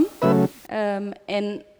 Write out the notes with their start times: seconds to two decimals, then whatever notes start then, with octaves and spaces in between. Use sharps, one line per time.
0.22 C#3 F#3 A3 B4 E5